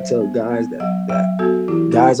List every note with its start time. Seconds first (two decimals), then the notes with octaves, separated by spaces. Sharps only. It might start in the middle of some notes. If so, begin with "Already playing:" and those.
Already playing: F#3 C5 E5
0.21 B3
0.51 B3
0.80 F#3 D#5 F#5
1.09 F#3 E5 G5
1.39 B3 F#4 A4
1.68 E3 E4 G4
1.93 E4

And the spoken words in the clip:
tell guys that that guys